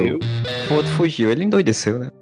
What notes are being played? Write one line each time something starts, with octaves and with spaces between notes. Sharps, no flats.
A#2
B4 D#5
D#3 G4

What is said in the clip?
morreu. O outro fugiu, ele endoideceu, né?